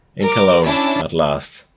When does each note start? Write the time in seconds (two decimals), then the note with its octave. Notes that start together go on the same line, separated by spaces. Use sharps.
0.22 A#4 D6
0.63 C#4 D4 E4 A5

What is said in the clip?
in Cologne at last.